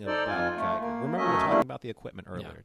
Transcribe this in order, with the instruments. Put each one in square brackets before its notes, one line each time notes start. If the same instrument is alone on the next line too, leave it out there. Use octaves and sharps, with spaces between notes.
[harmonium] D#4 A4 C5 D5
F2 F4 G#5
A3
A#3
F#3 A3 C#4 D#5 E5
G3 A3 A#3 D4 E4